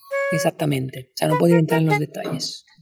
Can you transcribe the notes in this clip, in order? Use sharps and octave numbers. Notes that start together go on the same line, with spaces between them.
C#5
B4
A#4
A#4
G#4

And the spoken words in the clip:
exactamente, o sea, no podría entrar en los detalles.